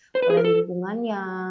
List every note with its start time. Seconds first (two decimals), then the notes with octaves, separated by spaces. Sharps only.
0.15 C5
0.22 B4
0.30 G#4
0.37 A#4
0.45 A4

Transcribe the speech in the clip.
oleh lingkungannya